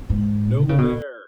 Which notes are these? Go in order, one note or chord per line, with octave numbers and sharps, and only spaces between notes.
G#2
D#3
C#3
B2